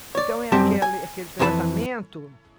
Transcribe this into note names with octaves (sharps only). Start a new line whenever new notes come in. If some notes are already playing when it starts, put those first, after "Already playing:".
C#5 D5
F#2 G3 C4 G4 A5
G#5
F2 E3 E4 G#4 A5 B5